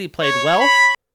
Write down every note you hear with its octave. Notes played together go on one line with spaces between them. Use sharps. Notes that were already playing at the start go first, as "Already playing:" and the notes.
C#5
B5